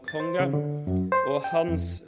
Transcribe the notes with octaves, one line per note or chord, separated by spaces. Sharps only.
A6
C5
C#3
D3
F#2
C5
G5
F2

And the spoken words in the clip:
konge, og hans